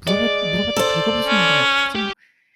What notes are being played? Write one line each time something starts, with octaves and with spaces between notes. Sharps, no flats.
G#3 D5
A4 C5
C#4
G4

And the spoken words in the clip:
물어봤 물어봤다 긁어부스럼 만들면 어떡하지?' 막